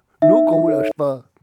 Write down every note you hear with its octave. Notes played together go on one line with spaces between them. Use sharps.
D#4 E5
E5
A4 C#5